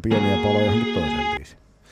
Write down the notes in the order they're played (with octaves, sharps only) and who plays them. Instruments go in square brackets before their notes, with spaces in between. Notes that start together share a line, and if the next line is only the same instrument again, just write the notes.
[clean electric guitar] A#3 F#4 C#5 [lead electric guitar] G#4